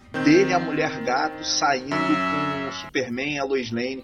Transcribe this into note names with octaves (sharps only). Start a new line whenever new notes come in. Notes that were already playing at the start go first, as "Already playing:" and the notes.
D#3 C4 G6
F#2 E5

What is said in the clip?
Dele e a Mulher Gato saindo com o Superman e a Lois Lane.